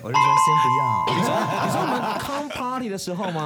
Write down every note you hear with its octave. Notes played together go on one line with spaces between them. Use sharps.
A5 B5 C6 C7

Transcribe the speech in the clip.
我就说先不要。你说你说我们 come party 的时候吗？